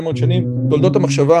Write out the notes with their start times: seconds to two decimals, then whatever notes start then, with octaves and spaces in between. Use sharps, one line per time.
0.12 B2
0.34 B2
0.57 C3
0.73 D3
0.79 C#3